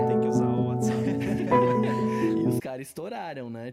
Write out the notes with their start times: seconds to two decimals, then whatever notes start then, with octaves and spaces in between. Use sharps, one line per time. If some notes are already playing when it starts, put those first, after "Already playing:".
Already playing: B2 A3 A4 F#5 A5
0.11 A3
0.35 B2
0.58 B2
0.82 A3
1.05 C#4
1.28 A3
1.51 B2 B4 B5
1.75 A3
1.99 A3
2.22 E4
2.45 B2